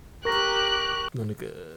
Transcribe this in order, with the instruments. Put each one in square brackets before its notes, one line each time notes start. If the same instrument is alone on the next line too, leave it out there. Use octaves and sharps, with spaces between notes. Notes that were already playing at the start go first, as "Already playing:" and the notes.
[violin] G4 F#6 [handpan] A#4 [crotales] C#6 A#6